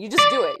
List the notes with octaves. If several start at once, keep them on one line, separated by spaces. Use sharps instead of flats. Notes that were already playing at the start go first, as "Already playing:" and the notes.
D5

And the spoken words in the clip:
You just do it.